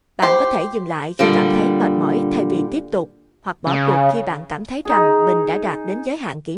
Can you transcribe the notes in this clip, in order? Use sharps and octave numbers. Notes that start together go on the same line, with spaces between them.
G4 C5
A#2 D3 G3
C#3
D#4 G#4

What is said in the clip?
Bạn có thể dừng lại khi cảm thấy mệt mỏi thay vì tiếp tục, hoặc bỏ cuộc khi bạn cảm thấy rằng mình đã đạt đến giới hạn kỹ